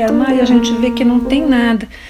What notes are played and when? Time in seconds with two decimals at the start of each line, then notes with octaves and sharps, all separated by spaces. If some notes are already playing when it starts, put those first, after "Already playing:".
0.09 D4
0.19 C#4
0.30 C4
0.41 B3
0.50 A#3
1.25 C4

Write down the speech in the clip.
armário e a gente vê que não tem nada,